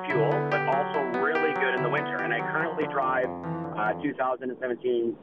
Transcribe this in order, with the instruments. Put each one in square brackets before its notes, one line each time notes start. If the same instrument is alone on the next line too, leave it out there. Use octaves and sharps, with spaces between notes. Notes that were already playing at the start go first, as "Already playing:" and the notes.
Already playing: [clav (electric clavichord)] F#3
[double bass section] D3 [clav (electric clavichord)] E4
[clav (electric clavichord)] B3
G4
F#3
E4
B3
G4
F#3
[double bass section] D3 [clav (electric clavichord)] E4
[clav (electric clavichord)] B3
[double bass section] D#3 [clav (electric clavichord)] G4
[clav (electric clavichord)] F#3
F3
D3
F2
F2
[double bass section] E3 [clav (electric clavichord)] F3
[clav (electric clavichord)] D3
F2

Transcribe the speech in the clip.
fuel, but also really good in the winter. And I currently drive uh, 2017